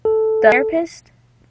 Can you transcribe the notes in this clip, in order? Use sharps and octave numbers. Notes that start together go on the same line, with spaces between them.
A4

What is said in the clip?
the therapist,